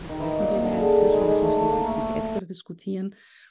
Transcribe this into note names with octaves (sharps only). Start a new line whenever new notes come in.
D#3
D#3 E3
A#2
C3
D3
C#3
D3
D#3
G#3
G3
G#3
A3
A3
A#3
A3